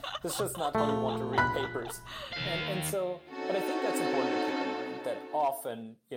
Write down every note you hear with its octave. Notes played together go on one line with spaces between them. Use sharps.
A#1 A3 F4
B5 F#6 B6
D#2 F5
C4 C#4 D#4 F#4 A4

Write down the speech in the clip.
This is just not how you want to read papers. And and so but I think that's important to keep in mind that often, you